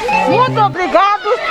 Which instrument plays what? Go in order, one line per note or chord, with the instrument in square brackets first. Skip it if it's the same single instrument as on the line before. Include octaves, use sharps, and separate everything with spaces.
[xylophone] G#5
[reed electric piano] F#3 [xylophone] A5
[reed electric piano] C3
C3